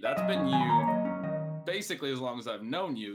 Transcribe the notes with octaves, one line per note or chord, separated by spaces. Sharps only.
E5
F#3 D#5
C#4
D#3 G#5
B5
A#3 A#5
C#5
F#3 D#5
C#4
D#3 D#5